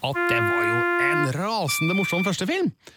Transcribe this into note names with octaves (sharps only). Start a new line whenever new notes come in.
F4
D6